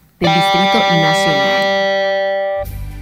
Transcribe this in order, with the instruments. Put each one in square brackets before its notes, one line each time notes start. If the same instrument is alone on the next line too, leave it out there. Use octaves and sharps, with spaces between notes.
[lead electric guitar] D5 G5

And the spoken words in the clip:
del Distrito Nacional.